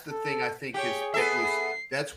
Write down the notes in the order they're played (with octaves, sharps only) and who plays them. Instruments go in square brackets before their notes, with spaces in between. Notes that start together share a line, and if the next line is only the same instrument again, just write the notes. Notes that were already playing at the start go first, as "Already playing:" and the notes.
[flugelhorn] A4
[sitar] G4 [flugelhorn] G#4 [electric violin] C#5 G5
[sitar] B3 A4 E5 [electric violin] C7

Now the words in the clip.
the thing I think is that was that's